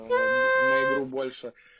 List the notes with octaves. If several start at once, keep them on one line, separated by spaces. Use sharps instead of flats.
B4
C5